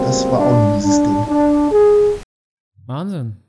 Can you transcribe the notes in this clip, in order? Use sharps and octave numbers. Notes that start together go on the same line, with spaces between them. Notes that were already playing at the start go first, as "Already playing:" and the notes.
Already playing: C#2 B2 G3 A#3 C4
D4
D4
D4
G#4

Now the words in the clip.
Das war auch ein mieses Ding. Wahnsinn.